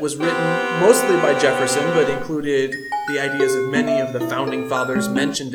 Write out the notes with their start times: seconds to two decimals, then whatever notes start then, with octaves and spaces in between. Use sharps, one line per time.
0.21 B3 C4 G4 C5
2.72 A#6
2.92 G#5
3.08 F#6
3.40 G4
3.75 B3
3.87 E5
4.20 E4
4.47 A4
4.76 F6
4.95 G#3
5.16 C#4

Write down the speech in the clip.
was written mostly by Jefferson, but included the ideas of many of the founding fathers mentioned